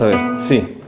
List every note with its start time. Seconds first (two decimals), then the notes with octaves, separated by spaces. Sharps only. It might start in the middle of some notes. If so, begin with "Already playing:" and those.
Already playing: A#2 A3
0.12 B3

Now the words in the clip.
a ver. Sí.